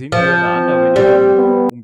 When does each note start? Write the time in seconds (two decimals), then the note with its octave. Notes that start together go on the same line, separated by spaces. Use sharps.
0.12 F3
0.54 C4
0.96 G3
1.36 B3